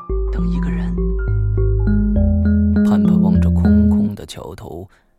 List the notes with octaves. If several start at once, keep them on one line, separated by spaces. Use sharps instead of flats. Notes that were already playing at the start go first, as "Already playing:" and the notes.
G#1
F3
G#1
G#1
G#2
G#1
G#3
E2
G#3
G#3
F3
E2
G#3